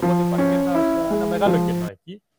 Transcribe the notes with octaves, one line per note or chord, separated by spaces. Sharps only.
F3
C#4
E4
G#3
F3